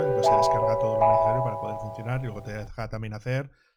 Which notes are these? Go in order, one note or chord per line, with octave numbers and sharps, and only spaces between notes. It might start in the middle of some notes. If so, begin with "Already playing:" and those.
Already playing: G4 B4 C#5
E5 G#5 B5
C#5
E5 G#5 B5